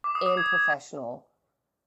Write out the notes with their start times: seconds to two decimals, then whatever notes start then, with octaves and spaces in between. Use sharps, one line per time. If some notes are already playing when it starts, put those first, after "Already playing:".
0.04 D6
0.15 D#6
0.26 D#6
0.37 G#6